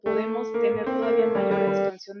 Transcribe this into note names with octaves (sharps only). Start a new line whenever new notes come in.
A3
A#3
A#3
C4
A#3
A3
G3
G3
G3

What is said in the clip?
podemos tener todavía mayor expansión